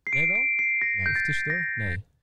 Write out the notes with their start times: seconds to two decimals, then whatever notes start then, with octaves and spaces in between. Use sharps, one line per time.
0.07 C7
0.13 D7
0.35 D7
0.59 C7
0.82 A#6
1.06 G6
1.16 A6
1.50 A#6